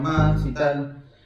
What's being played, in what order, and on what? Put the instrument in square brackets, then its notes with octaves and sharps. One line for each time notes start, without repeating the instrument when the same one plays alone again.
[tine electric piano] G#1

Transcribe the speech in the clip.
más y tal.